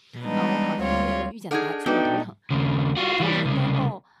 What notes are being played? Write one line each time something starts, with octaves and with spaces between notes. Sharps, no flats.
E3 G3 G#3 B3 D4 D#4
D2 G3 C4 F4 C#5
D4 D#4 G#4 A4 F#5
A3 B3 D4 D#4 F#4 B4 G5
D#2 C#3
F4 F#4
E3 G3
C2 C#3